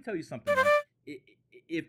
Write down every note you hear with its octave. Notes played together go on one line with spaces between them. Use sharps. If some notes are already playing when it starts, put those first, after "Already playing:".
D5
C5
D5